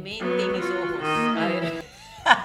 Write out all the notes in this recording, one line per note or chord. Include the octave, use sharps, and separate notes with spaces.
F#3 B3
F4 F#4
D#3 D#5
E3 E4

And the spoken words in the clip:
mente y mis ojos. A ver.